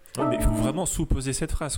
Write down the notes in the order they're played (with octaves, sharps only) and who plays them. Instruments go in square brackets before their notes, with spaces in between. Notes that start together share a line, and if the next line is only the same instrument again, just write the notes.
[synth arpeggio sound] A3 D4 D#4 E5